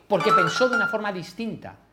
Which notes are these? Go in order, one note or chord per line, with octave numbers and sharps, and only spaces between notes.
D4 F#4 A4 D6
E6
F6
F#6
F6
F6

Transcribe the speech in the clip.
Porque pensó de una forma distinta,